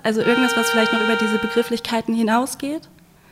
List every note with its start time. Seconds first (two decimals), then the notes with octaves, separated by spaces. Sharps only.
0.21 A#4 G5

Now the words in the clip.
Also irgendwas, was vielleicht noch über diese Begrifflichkeiten hinausgeht.